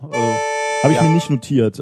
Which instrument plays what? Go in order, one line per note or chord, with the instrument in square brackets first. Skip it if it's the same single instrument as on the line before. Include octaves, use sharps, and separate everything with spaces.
[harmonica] A4 D5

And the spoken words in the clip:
Also, Habe ich Ja. mir nicht notiert.